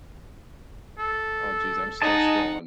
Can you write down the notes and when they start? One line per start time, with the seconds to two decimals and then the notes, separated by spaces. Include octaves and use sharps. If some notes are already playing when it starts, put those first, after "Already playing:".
0.98 A4
2.02 D#4 G#4 D#5 F#5 A5